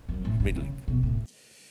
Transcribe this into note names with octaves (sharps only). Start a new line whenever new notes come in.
F#2
A2
C#3
C#3
B2
A2